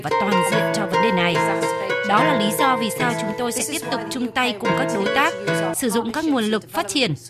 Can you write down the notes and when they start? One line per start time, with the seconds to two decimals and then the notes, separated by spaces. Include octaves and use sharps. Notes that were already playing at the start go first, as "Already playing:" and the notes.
0.11 A#4 C5
0.31 A#4 C5
0.52 A2 E3 B4 C#5
0.93 A#4 C5
1.34 A2 E3 A#4 C5
1.62 A#4 C5
1.89 B4 C#5
2.17 A2 E3 A#4 C5
2.59 A#4 C5
2.99 A2 E3 A4 B4
3.82 A2 E3
4.65 A2 E3 A#4 C5
5.06 B4 C#5
5.47 A2 E3 B4 C#5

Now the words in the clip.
và toàn diện cho vấn đề này. Đó là lý do vì sao chúng tôi sẽ tiếp tục chung tay cùng các đối tác sử dụng các nguồn lực phát triển